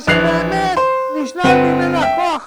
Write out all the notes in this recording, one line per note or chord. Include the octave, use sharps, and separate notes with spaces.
A#1 E3 F#6 C7 F7
C5 C6
G1 C4 B4 F#5 D#7
E5 G5